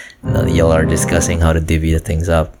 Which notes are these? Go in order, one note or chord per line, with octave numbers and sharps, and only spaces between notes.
C#2 G#2 C3
C3 E3 G3 G#3 A#3 C4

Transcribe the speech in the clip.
No, y'all are discussing how to divvy the things up.